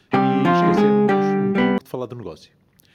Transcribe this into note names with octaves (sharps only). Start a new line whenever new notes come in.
C3 G3 G4
F3 F4
D#3 G#3 C4
G#3 G#4
D3 G3 G4
G3 B3